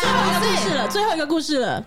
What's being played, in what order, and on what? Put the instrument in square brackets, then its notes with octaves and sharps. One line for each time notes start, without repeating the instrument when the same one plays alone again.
[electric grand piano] E2 B2 G3 C5 C6 G6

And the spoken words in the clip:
最后一个故事了，最后一个故事了。